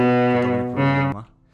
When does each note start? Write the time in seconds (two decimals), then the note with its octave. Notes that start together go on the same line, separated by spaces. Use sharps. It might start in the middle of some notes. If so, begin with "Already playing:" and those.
Already playing: B2
0.77 C#3